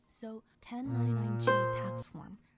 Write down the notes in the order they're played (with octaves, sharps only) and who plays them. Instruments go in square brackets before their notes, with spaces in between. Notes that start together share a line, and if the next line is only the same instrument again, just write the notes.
[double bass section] A#2
[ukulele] C5